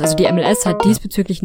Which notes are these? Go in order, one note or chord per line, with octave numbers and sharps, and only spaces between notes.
D#3
E4
B4
G#3
A#4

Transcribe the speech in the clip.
Also die MLS hat diesbezüglich ja.